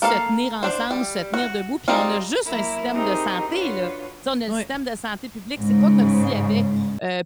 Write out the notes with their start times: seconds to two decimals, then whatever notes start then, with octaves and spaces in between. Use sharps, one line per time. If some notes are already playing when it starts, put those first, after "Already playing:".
0.02 A#3 A4 C5 F5
0.63 D4 C5
0.91 G3
1.34 F#4
1.88 G3 C4 D#4 F4
2.44 F#3 A#3 E4 A#4
2.92 C4 D#4 G4 G#4 A#4
3.48 D4 F4 F#4 B4 C#5
5.57 G#2 C#3